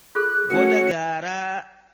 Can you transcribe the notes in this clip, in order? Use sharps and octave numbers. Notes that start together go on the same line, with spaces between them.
F4 G#4 A4 F#6
A3 C#4 F#4 A#4 C#7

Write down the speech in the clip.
قد قارا